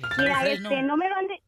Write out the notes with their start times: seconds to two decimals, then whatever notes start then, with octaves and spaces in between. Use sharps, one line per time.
0.04 F6
0.11 A6
0.19 G6
0.26 B6
0.34 G6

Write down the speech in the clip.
Mira, Fresno. este, no me lo han